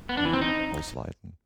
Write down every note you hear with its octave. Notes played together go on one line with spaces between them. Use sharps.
B3
D4
E3
C4
D#4